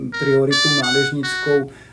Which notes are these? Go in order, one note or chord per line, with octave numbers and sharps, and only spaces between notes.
A#4
D5
F#5
F#4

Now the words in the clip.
prioritu mládežnickou